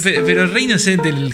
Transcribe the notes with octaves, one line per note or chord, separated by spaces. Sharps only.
C4 A4
G#3
A#4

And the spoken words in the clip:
pero, pero re inocente el